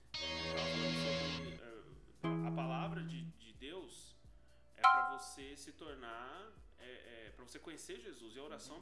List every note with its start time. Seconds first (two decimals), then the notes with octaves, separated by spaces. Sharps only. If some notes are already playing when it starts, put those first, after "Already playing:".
0.15 E2 D#4 C#5 C7
0.57 A#3 F4
2.24 E3 E4 G#4 C6
4.84 F#5 G5 C6 E6 F6